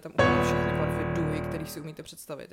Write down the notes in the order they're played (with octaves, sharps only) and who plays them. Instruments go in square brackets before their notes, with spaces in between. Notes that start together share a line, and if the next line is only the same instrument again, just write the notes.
[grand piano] D#1 B3 C#5 G#6 C#7